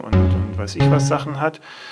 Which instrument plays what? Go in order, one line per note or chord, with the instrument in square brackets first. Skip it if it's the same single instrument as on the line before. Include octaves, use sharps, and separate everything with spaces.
[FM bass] F#2
C#3